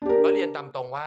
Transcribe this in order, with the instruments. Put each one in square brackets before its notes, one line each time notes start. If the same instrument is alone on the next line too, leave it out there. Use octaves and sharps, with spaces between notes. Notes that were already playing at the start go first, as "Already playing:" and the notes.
[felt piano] D4
G4
A#4